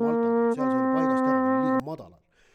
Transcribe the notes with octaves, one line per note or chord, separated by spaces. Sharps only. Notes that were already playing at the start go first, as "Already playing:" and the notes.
Already playing: A#3
C4